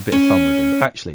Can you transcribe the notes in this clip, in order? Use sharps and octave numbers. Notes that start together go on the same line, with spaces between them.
C#4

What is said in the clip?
bit of fun with him. But actually,